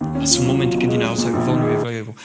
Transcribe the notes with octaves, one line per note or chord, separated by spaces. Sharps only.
D#2
C#4
F4
F#3
F4
B2
G#3
G#3
A#2
A#1
D#3
G#4